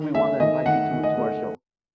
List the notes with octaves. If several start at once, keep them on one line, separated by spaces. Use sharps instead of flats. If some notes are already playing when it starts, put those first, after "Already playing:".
Already playing: D#3
A3 E5
D#3 D#5
D#3 F#5
D#3
D#5
A3